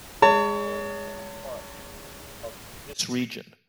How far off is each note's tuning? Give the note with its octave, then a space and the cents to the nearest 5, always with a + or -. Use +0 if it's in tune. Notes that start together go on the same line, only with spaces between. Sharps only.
G#3 -15 C#5 +30 A5 +40